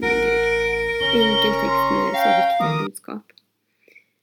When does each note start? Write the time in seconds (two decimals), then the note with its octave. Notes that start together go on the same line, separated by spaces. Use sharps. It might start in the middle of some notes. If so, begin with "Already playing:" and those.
0.03 A1 A#4 F#5 D7
1.01 F#1 C#4 A#5 C#6 G7
1.67 C6
2.14 F5 G5
2.60 D#3 A#4 A#5 D6 D#6